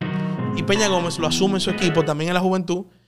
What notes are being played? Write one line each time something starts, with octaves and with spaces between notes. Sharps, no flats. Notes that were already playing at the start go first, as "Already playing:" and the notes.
D#3 F3 F#3 D#4 F#4
G#2 B2 G#3 C4
C#2 C3 F#4 C#5 A5 B5
E2
G#3 B3 D#5
G#4 A4 B4 C#5 E5 F#5